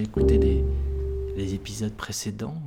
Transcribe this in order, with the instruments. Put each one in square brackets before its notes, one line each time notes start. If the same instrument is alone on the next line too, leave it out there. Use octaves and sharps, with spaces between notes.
[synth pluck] C#2 A#2 [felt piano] G4